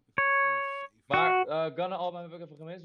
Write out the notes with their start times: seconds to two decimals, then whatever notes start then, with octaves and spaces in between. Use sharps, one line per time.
0.18 C#5
1.14 F#4